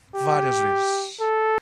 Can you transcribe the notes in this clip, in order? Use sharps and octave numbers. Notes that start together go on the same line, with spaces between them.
G4
A4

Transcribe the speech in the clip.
Várias vezes.